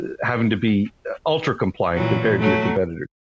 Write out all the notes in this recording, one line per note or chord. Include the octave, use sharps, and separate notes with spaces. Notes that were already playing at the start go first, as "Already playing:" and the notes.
A#2 E3 F#3
F#3 A3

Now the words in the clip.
having to be ultra compliant compared to your competitors.